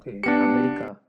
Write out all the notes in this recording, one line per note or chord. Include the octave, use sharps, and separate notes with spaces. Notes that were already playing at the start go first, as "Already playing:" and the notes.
B3 D4 G4 C#7